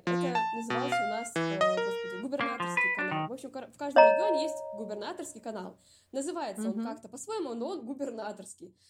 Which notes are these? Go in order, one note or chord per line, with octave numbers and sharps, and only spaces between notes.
F3
A5
B2
F5
E3
D#5
A#4
A#3
F3
B4
D4
D#3
C#5 D#5 A#5